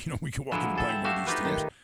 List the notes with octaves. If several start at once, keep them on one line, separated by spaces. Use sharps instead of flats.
D3 F3 F#3 G#3 B3 E4
G#4 A4 E5
C4
A3 F#4 G4 E5 F5
D#4 F4 G4 B4
D#3